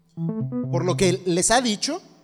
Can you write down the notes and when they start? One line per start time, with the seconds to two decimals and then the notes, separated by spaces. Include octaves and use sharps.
0.17 E3
0.29 A3
0.40 C3
0.52 B3
0.64 C3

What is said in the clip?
por lo que les ha dicho,